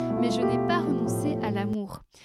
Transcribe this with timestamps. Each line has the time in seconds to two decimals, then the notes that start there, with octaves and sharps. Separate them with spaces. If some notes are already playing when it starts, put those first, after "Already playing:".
Already playing: B2 E4
0.10 A3
0.17 F4
0.30 A3
0.42 G4
0.49 B2
0.68 A3
0.87 F3
1.06 A2
1.25 A2
1.45 A2